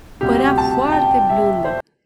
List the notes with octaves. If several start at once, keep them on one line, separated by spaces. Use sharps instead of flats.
D2 C3 G3 G4
A5
A5
G5
E5
C5